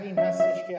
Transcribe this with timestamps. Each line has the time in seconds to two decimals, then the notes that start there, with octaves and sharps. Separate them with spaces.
0.17 C#4 E5
0.40 E5